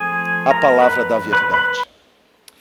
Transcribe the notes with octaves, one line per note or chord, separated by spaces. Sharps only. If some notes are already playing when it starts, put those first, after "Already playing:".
Already playing: F3 A3 C4 G#4 G#5
A#4 A#5
B4 B5
B4 B5
B4 B5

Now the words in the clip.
a palavra da verdade.